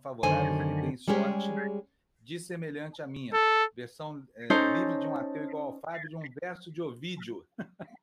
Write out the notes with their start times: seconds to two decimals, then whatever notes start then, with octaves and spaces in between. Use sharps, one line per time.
0.23 F#2 D3 D#3 C5 G#5
1.08 G3 G#3 C#4 G4 G#4
3.34 A4
4.50 C#4 D#4 A4 C5